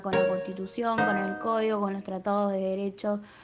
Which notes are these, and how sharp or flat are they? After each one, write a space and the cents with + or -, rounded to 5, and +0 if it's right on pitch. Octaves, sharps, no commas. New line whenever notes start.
A#4 +0 C#5 -5
B3 -35 D#4 +0 C5 -15